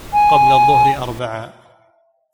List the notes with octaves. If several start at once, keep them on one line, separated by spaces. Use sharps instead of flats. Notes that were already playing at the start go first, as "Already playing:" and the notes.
G#5